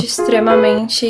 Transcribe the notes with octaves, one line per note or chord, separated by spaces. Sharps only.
F4 G#4
G#4 B4